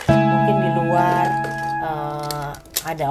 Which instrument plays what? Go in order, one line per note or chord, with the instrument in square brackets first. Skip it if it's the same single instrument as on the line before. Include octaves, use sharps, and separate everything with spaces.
[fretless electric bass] C#3 G#3 A3 [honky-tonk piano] E4 [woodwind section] G#5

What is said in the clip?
mungkin di luar eh, ada